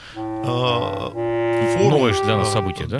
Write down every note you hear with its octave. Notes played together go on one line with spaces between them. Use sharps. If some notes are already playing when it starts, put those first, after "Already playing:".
A2
G2
A#2
G4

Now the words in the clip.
А, форум, Новое для нас событие, да?